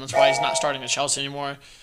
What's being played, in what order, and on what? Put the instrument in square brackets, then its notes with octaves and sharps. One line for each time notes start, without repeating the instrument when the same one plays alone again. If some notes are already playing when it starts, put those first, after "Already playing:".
[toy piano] C5 E5 F5 G5 G#5 A#5